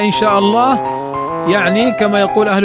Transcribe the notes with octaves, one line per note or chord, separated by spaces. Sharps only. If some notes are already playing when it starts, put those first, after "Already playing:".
Already playing: G5 A#5
C3 A#5
C6
A#2 A#5
C3 G#5
A#5
C#3
C6
E3 C6
C6
C3
E5
F5
C3 E5
F5
G5
G#5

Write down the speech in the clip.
إن شاء الله يعني كما يقول أهل